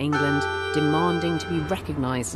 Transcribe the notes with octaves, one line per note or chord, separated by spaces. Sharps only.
G4 A4 G5 E6 F#6